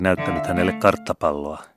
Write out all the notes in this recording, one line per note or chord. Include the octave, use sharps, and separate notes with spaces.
D3 E5
F5
E5
F5
A3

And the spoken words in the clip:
näyttänyt hänelle karttapalloa,